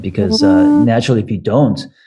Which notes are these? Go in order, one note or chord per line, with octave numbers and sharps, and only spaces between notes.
G#3
A3
D4